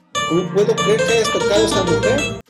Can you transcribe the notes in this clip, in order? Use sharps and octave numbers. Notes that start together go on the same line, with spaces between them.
D3 F3 A#3 D5
D5
C5
E5
D5
A#1 A2 G3 A#3 A#4
E4
D4
A#4
C5
E5